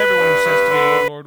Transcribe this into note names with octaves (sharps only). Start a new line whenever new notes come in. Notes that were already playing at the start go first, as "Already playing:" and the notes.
Already playing: B4
G2
G2
D3